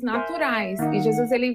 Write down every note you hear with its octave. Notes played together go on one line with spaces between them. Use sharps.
A#4 C5 E5 G#5
D#3 A#3 D#4 F#5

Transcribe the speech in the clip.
naturais. E Jesus ele